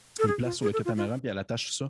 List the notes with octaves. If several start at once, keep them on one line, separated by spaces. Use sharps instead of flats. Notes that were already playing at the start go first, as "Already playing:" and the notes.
A4
G#4
F4
G#4
A4
F4
F4